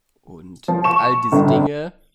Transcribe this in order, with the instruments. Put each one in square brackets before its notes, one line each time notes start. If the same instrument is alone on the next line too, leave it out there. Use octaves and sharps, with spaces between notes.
[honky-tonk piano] F3
C#6 E7
G1 A2